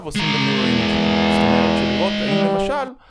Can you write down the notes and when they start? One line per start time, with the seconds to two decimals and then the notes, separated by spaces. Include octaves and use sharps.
0.16 G#3 A#4
0.61 E2
2.28 G3